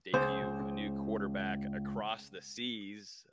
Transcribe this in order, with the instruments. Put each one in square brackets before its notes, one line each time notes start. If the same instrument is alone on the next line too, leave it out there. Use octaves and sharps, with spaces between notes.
[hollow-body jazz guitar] C#2 C5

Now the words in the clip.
debut a new quarterback across the seas.